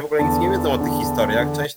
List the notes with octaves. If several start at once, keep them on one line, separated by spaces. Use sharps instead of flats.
E2 D3 A5
E2 D3
D3